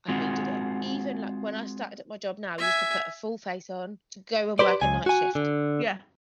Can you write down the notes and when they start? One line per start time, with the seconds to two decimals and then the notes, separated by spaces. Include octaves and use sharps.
0.08 G#3 C4 F4 F#4
2.59 E5 G#5
4.59 G4 B4 C5 D5
4.81 C#2 G#5
5.06 F#4 G#5
5.35 D3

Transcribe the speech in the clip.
I needed it. Even like when I started at my job now, I used to put a full face on to go and work a night shift. Yeah.